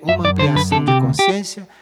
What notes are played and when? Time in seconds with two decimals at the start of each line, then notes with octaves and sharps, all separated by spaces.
0.08 F#2 E5
0.24 F#2 D5
0.39 D3 C5
0.55 F#2 B4
0.71 D3 A4
0.87 C3 G4
1.03 D2
1.19 G4